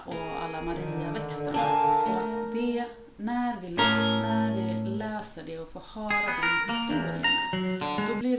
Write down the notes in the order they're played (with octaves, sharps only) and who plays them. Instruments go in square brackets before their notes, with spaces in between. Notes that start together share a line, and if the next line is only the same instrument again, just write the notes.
[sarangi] G#4 [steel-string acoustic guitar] A#4
[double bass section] D3 [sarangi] D#3
[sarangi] A#4 [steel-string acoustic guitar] F5 G#5 A5
[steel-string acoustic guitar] A3
[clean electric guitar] A2 C#4 A#4
G#4
B3
A#4
A#3
E2
A#5
F#3
D3
G#3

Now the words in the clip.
och alla Maria-växterna. Och att det, när vi, när vi läser det och får höra de historierna, då blir